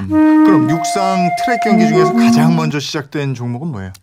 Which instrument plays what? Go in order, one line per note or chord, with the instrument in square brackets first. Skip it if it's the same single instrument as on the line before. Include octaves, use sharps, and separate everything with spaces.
[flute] D#4
F5
[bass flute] A3
F#4
A#3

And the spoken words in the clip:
음, 그럼 육상 트랙 경기 중에서 가장 먼저 시작된 종목은 뭐예요?